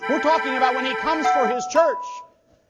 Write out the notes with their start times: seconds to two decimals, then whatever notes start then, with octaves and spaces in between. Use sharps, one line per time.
0.01 A4 G5 B5
1.25 F#5 E6
1.76 B5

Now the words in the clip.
We're talking about when he comes for his church.